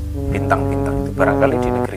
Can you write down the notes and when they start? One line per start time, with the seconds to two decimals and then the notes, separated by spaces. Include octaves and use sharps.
0.16 C#3
1.17 C#3
1.51 B2